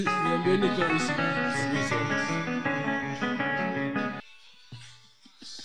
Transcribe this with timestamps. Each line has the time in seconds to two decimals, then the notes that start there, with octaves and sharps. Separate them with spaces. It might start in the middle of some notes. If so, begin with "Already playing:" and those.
0.06 F#3 G#4
0.25 B3
0.45 C#3
0.62 G#3 B3
0.81 E3 A4
0.90 F#4
1.00 B3
1.09 D4
1.18 E3 C#4
1.37 B3
1.54 C#3
1.74 G#3 C#4
1.91 D3 D4
2.10 G#3 C#4
2.28 E3
2.47 B3
2.65 D3 C#4
2.84 A3 C#4
3.03 C#3
3.21 G#3 B3
3.39 D3 C#4
3.58 F#3 A3
3.76 C#3
3.96 G#3 B3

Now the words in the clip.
Niambieni ka usi hebu isome